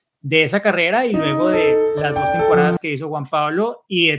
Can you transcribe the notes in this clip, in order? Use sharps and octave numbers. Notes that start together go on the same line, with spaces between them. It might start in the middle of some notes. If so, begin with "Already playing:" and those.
D#4
A4
D5
G5
A4
F3